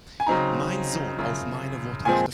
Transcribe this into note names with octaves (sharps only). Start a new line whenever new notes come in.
G#5
C#3 F#3 C4 D#4 A#5
F#2 C#3 F3
A#2 F3 G#3 C4 G#5